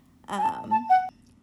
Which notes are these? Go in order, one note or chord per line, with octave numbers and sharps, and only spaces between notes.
G#5
A5
A5
F#5